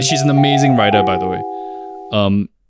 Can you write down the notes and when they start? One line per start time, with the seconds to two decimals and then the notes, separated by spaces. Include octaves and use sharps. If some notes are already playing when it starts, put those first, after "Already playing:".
Already playing: G4 C5 F5
0.09 E5 F#5
0.37 F5 G5
0.51 E5 F#5
0.64 F5
0.79 F5 G5
0.92 E4 G4 B4 F#5 G#5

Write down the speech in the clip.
she's an amazing writer, by the way. Um